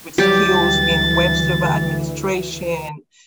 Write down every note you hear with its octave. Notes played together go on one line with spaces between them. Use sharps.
D2 D3 E3 F#3 G3 G4 A6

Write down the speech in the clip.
with skills in web server administration,